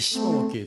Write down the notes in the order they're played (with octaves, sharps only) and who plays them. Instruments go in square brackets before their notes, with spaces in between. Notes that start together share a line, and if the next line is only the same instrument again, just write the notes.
[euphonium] A3 [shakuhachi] C4
[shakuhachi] C4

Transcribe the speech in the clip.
씹어 먹기에